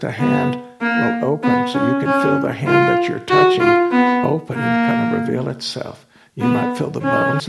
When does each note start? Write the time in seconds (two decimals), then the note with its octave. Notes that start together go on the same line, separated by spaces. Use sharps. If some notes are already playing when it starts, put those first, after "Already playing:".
0.19 B3
0.81 A#3
1.43 B3
1.74 C#4
2.06 C#4
2.67 F4
3.30 F#4
3.60 F4
3.91 B3
4.53 A#3
6.41 B3
7.02 C#4